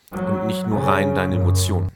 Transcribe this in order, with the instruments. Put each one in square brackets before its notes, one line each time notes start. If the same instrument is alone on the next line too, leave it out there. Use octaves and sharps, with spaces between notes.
[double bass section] F#3
C#3
F#2